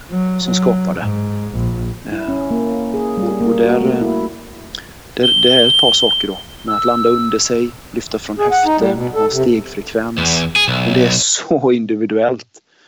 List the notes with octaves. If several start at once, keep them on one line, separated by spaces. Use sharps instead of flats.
F#3
F#3
G#2
A#1
E4
C#4
A#3
G#4
G3
A#3
F#4
A3
E4
G7
E6
G#4
F#5
D#4
G3
B2
A4
C3
E2
G#4
B1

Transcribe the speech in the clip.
som skapar det. Eh, och, och där, eh, där, det, det är ett par saker då med att landa under sig, lyfta från höften, ha en stegfrekvens. Men det är så individuellt